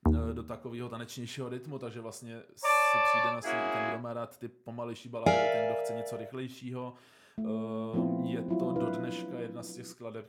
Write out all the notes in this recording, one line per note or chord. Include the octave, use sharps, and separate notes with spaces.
D#2
C#5 D5 A5
A#3 C#4 E4 F#4 G#4
A#4 D5 E5 F5 G#5
A3
F3 B3 C4 E4 F4
F#3 E4 F4
D4 E4 B4 F5